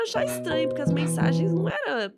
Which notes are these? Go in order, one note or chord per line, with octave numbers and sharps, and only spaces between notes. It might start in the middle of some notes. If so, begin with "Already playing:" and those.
B2 D#5
B2 C5
E3
E3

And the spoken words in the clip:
a achar estranho, porque as mensagens não era,